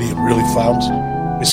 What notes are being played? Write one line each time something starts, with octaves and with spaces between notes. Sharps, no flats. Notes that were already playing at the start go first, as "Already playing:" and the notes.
Already playing: E2
B3 A5
A5
C#2
B3
F#5
C#3 G5
G5
E3
F#5